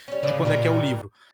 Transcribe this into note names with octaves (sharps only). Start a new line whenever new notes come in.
G3 C#4
A2 C#3 B4 D5
A#2 G3 D#4 A#4